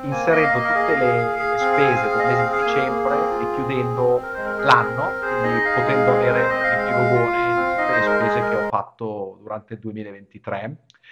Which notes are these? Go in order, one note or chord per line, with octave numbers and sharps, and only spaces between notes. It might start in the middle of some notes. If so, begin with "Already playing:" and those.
Already playing: C4
A#3 G#5
A#3 D#5
F5
A#3 D#5
A#4
G#4 D#5
F5
G#4
G#4
G#4
C4
F5
C4 G#5
F5
G#4
F5
D#5
C4 F5
F5
G#4
F5
G#5
A#3 F5
A#3 G#4
C4
F4
C4
C4
C4
C4
A#4
G#3 C5
A#4
G#4
C4
C4
G#4 C5
D#4 D#5
G#4 F5
G#3 F5
C4 G#4
A#4
C4
C5
C4 D#5
F5
G#3
F5
G#3
F4
F4
C4
D#4 D#5
C5
G#3
A#4
G#3 G#4
G#3 A#4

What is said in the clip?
inserendo tutte le, le spese del mese di dicembre e chiudendo l'anno, quindi potendo avere il riepilogone di tutte le spese che ho fatto durante il 2023,